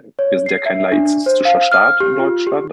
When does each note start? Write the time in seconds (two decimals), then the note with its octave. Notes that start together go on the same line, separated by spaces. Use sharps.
0.19 C#5
0.46 C7
0.66 E5
0.92 D4
1.26 C5
1.45 F5
1.72 F6
2.00 G4
2.19 F4
2.47 G4